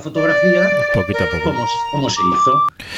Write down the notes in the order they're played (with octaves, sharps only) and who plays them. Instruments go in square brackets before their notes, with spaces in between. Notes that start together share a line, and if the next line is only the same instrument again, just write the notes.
[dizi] D5
A#4
A#5
D6